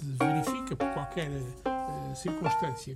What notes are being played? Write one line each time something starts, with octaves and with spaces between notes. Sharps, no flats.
C#4 D#4 A#4 F#5 G5
C4
C#4 F#4 F5 G5
C4 C5
D#4
A#4 A5